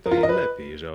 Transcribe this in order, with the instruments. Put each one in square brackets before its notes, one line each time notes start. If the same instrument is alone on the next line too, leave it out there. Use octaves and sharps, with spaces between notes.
[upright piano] A#4
F4
A#4
D#5
B4